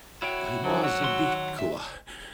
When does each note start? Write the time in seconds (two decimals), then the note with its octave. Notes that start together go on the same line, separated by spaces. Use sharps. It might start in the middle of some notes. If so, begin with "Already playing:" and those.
0.22 E4 F#4 C#5 G5
0.64 F#2 D3 F3 F#3
0.83 F#3 F#4 F#5 E6
1.02 D#3 C6
1.59 A#2 E5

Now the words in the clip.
vai maza bikla.